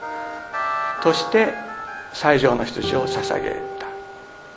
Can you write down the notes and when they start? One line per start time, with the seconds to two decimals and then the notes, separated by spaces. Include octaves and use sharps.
0.01 D#4 A#4 F5
0.53 D5 E5 G5 A5
0.97 A#3 C#4 G#4
1.43 F5 G#5
1.68 A4
1.87 G5 G#5
2.83 G4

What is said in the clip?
として最上の羊を捧げた。